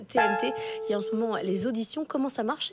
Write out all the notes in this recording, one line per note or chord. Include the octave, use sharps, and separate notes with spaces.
A4 F5 G#5 A5